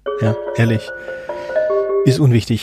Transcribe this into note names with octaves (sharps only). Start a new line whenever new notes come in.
G#4 C#5
F4 D5
F4 C#5
C5
C5
C5
F4 D5
C5
D#5
G4
G4